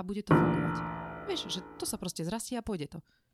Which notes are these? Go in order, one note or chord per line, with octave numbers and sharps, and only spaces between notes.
A1 D2 A#2